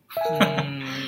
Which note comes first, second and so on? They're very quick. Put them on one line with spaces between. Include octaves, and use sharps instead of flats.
E5 G#5 A#4